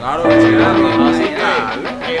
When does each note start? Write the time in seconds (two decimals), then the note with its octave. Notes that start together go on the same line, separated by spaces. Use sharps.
0.24 A2 D5
0.61 E4
0.99 B3